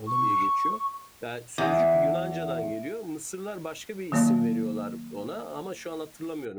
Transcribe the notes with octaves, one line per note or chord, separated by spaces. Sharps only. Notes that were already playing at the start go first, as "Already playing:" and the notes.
C#6
E2
D#3 F#3 A#3